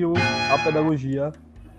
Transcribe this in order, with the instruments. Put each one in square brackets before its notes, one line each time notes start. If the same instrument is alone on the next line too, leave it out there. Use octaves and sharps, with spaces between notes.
[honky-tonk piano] A#1 F#6 C7 [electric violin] G#5